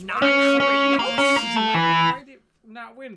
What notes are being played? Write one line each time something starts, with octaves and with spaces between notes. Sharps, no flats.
C#4
C#4
A#3
C#4
A#3
A3
E3